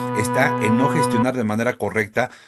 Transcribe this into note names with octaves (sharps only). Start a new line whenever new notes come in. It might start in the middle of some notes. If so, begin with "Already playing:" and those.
Already playing: B2 B3
G#4
F#4
B4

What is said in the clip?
está en no gestionar de manera correcta